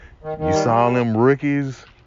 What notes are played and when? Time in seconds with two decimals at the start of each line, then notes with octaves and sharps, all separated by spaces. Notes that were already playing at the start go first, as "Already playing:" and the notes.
0.23 D#3
0.38 D#3
0.53 G3
0.68 G3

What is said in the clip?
you saw them rookies